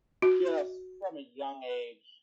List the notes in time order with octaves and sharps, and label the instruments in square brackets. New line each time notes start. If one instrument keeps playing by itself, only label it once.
[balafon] F#4